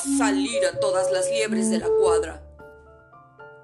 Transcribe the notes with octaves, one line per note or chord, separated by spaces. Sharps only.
C#4
C#5
C#5
A3
A4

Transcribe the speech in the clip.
salir a todas las liebres de la cuadra.